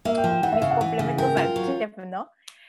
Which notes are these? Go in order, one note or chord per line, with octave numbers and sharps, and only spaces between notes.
A#3 E5
G5
F3
G5
E3 F#5
E5
C#3 F5
F#5
E3
C#3
A#4 G5
F4
F#3